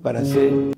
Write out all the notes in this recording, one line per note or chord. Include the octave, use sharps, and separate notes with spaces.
C#3
G#4
C#4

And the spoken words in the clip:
para ser